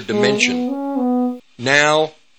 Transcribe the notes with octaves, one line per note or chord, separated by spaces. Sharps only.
G#3
B3
C#4
B3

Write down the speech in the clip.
dimension. Now